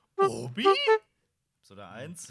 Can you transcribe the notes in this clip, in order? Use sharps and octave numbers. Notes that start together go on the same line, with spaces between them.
G4
G4
A4